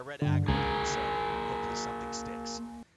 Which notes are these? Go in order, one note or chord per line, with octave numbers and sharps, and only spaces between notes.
G2 D3
C#2 A#3 G#4